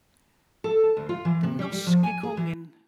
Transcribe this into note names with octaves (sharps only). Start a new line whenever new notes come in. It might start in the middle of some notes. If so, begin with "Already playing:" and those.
A4
A5
D2
F4
E3
C3
G3
G3
F3
G#5
G#4
E3